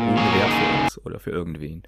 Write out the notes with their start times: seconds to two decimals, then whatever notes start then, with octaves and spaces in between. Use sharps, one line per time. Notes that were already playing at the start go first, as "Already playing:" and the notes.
Already playing: A#2
0.17 A#3 G#4 C#5
0.32 F#4 A#4
0.47 C#3 D#4 G#4